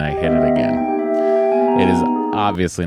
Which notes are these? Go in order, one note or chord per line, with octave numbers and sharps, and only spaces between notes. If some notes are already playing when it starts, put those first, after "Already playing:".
Already playing: G5
G4
D#5
B3 E5
B3
D#4 G5
A#3 G5
G4
E5
A#3
G4 E5
G4 G5
B3 G#5
B3 A#5
D#4
A#3
G#4
A#3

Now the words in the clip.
I hit it again. It is obviously